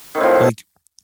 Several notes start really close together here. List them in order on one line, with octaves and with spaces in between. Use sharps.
D#3 C4 A2 F3